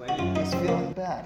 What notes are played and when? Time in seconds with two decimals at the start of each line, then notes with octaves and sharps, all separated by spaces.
0.08 F#4
0.18 F#2 F4
0.36 D#4
0.52 C#3 F3 C4
0.68 A#3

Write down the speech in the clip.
He's feeling bad.